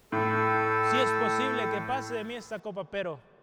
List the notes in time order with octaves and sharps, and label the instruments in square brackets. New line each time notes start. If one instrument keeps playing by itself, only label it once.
[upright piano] A2 [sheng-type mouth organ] A4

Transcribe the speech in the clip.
Si es posible que pase de mí esta copa, pero